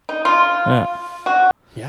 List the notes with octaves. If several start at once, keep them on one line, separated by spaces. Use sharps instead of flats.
D#4
F4
F#4